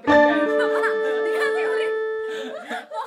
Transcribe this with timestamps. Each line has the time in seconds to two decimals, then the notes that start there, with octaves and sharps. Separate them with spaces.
0.07 D4 D5 A5 A6
0.31 D#4
0.46 A4